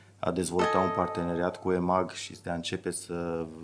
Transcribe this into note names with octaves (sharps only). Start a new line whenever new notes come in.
A4 D#5 G#5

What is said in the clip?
a dezvolta un parteneriat cu EMAG și de a începe să